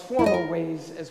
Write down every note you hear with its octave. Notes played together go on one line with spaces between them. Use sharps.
E4
D#5
A#4